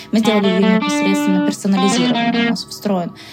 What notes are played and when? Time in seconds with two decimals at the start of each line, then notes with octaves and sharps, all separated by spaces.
0.25 G#3
0.44 A3
0.63 A3
0.82 D4
1.77 C4
1.92 A#3
1.96 B3
2.15 A#3
2.34 A#3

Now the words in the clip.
Мы сделали ее непосредственно персонализированной. У нас встроен